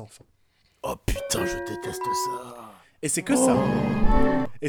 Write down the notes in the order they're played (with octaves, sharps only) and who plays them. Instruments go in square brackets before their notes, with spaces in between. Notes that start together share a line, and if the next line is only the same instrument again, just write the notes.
[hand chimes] C#5
F4
F#4
B5
[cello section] F#3
D2 B2 G3 G#4
C3 C4 D4 F#4 A4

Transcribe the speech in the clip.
enfants. Oh putain, je déteste ça. Et c'est que ça. Oh, Et